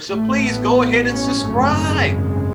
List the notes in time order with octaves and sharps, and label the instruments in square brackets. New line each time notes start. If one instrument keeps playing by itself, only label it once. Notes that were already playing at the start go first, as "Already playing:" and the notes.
[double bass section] A1 A2 A3
B3
C#4
G#1 F#2 C#3 A3
G#3
G#3